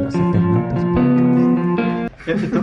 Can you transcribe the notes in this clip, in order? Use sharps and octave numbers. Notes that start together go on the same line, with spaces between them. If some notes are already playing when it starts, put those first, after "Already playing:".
Already playing: C#4
F3
F3
A#2
F3
C#3 B3
F3
F3
F3
F3 A#3